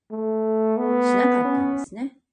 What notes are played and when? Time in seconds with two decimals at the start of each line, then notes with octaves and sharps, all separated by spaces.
0.11 A3
0.78 B3
1.44 C#4